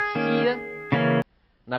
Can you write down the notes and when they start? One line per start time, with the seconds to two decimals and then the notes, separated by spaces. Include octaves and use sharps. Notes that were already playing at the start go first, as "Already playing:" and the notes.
Already playing: G#4 G#5
0.15 D#3 A#3 C#4
0.92 C#3 E3 A#3 C#4